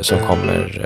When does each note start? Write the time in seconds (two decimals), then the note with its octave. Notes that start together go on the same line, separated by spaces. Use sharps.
0.09 A2 A4
0.32 A3
0.44 G4